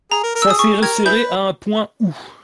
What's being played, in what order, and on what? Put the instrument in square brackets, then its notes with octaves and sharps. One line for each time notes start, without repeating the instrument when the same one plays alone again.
[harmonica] G#4 [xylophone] A#5
[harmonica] A#4
A#4
[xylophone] E6
[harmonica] G#4
[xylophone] D#6
[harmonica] G#4 [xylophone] C#6
[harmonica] G4 A#4 [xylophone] G#6
[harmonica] E4 G#4 B4 [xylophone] G6